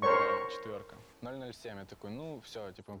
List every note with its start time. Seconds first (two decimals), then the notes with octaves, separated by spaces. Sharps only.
0.02 A#4 C5 C#5 C#6